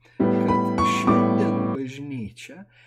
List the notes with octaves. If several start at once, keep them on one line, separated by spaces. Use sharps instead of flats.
A2 G3 B3
B5
C#6
A2 G3 B3 D6